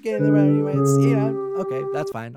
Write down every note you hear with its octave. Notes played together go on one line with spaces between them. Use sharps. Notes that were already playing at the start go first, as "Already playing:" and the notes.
C5
D3 B4
A4
C#3 G#4
G4